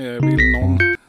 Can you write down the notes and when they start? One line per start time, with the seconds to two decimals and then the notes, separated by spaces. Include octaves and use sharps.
0.20 C#3 D#4
0.37 B1 A#6 B6
0.62 F#2
0.80 F4 G6 C#7